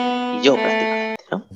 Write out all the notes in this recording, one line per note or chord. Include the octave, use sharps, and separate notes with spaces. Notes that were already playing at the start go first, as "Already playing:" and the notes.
Already playing: B3
A3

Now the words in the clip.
y yo prácticamente.